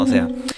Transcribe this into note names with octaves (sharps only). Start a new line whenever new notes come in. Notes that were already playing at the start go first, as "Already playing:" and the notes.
Already playing: C4 C#4
B3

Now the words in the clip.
O sea,